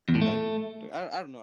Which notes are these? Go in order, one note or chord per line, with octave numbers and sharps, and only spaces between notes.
E2
A2
A3